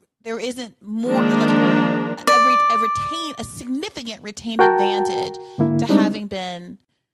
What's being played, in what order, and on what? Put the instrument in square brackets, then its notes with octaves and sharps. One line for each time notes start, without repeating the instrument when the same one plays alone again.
[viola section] D#3 F3 G#3 A#3 D4 A#4
[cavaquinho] D5
[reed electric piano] F#4 A#4 G5 A5 A#5
G#2 D3 A#3 E4
G3 G#3 C4 D4 D#4